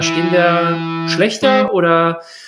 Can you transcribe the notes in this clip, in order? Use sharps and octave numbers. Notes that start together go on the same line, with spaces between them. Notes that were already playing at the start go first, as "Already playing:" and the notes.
E3
G#3